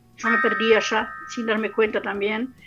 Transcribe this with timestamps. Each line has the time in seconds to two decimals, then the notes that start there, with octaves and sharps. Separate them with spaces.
0.24 D#6 E6 G6 A6 A#6 C#7